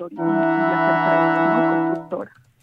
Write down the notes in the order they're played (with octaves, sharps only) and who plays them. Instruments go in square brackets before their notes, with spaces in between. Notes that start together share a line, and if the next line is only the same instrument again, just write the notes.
[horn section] E3 D4 E4 E5 F#5 A#5